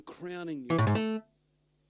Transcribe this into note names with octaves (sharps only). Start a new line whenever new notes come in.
E3
A2
G#2
A3